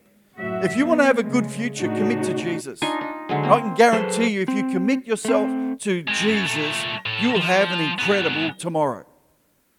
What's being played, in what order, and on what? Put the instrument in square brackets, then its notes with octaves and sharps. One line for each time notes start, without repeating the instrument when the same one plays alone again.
[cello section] F#2 A2 F#4 E5
B3
C#3 G#3 A3
A2 C#3 D4 D#4 F#4
[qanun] D4 D#4 F4 G#5
D#4
D3 F#3 G#3
A#3 C4
[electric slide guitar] F#3 G#4 A4 B4 C5
C4
A3 C4
[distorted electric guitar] G#3 C4
F#2
A#2 A3
A2 A4
F3
G#2 B3